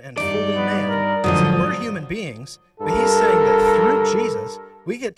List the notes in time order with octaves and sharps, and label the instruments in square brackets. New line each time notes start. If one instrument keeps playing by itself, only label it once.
[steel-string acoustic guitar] G2 D#4 [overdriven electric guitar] D5
[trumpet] B3
A#4
[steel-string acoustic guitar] G#2 D3 D#5 [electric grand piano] F3 F#3 [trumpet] D#6
[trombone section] G2 A4 A#4